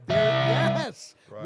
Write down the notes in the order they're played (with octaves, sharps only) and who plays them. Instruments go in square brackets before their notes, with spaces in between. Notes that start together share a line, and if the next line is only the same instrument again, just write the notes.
[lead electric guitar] C2 E5